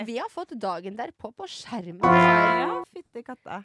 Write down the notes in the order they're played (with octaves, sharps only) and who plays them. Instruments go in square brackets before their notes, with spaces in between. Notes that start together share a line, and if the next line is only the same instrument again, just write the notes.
[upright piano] F3 [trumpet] E4 [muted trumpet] F4 [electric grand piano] F#5 B5 C#6